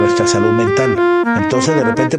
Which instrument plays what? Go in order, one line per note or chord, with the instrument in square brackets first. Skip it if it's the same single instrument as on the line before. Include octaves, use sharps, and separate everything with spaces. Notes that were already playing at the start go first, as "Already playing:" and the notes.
Already playing: [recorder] F4
G4
F4
A#3
D#4
C4
D#4
A#3
D#4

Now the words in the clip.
nuestra salud mental. Entonces de repente